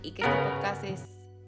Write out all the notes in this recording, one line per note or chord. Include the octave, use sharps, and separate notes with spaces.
C#3 B3 A#4